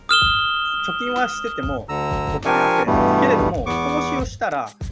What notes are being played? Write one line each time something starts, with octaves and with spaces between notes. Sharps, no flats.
D#6 F6 E7 G7
D2 D3 A#5 E6
F3 D4 G4 A#4 G#5 C#6
G2 B2 E3 G3 A3 B3
E2 B3 C#6 D6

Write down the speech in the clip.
貯金はしててもお金は増えない。けれども、投資をしたら